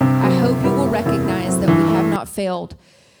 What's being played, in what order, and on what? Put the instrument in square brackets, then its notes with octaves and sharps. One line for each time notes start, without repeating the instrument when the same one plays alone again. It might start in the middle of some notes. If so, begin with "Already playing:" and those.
[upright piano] G2 [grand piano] C3
[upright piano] F#3 C4 F#4
G1
F#2 E3 G3 B3
F#1
E2 C3
A2
F#3 C4
[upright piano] G2 [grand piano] E3
[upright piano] E3 A3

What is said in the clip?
I hope you will recognize that we have not failed